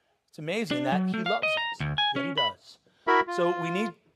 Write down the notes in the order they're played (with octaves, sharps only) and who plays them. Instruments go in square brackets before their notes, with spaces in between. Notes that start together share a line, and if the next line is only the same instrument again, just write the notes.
[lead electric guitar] D4
F#3
A3
F5
D#5
A#5
D2
G#5
C#4
B5
[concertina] E4 F#4 A#4 E5 B5
F4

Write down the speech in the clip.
It's amazing that He loves us, yet He does. So we need